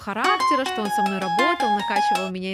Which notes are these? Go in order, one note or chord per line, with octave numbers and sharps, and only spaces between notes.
F#4
C6
F#4
G#5
E5
G#5
F4
G#5
A#5
G#5
E5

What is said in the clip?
характера, что он со мной работал, накачивал меня